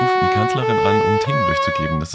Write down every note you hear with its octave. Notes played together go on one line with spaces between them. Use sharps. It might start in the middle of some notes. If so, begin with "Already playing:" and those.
Already playing: F#4
A4
C#5